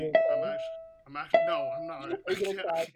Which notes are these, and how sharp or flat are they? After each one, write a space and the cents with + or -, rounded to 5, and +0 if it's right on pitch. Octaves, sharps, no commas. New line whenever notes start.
E5 -15
E5 +20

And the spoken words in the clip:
You I'm actually. I'm actually. No, I'm not. I you gonna cry, can't.